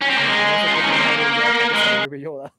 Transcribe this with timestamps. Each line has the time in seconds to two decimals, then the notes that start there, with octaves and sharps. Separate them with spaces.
0.01 C#4
0.10 C4
0.18 A#3
0.25 G#3
0.67 F4
0.75 D#4
0.83 C#4
0.91 C4
1.00 A#3
1.75 G#3